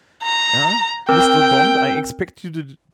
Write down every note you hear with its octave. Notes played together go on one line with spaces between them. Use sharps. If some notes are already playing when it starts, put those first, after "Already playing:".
A#5
C4 A#4 G5 E6